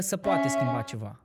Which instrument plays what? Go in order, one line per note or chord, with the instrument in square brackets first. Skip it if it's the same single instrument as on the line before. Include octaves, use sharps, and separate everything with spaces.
[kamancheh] C#4 [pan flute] E5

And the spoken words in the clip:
se poate schimba ceva.